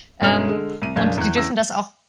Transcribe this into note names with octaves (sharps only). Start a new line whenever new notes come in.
G1 B2 C#4 A#5 F6
D3 G#3
C2 D#7
F#1 B1 D4 F5 G6 G#6
E2 F#6
E2 C#3 E6 A#6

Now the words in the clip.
Ähm, und die dürfen das auch